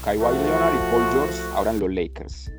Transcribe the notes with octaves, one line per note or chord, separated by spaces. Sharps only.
F3 A3 F#4